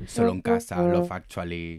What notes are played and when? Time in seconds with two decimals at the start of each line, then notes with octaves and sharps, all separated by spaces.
0.18 A#3
0.46 A#3
0.76 F3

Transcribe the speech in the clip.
Solo en casa, Love Actually...